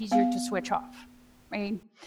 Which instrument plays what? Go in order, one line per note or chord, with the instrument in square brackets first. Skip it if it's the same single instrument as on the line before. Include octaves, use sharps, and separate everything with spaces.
[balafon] B3 F5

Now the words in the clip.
easier to switch off right?